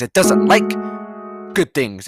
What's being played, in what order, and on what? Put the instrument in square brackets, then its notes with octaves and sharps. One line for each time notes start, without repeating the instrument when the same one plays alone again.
[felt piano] G#3 A3 F#4